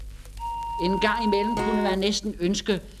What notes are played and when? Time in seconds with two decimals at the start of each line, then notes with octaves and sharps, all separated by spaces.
0.40 A#5
1.57 G#3 F#4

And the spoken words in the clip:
En gang imellem kunne man næsten ønske,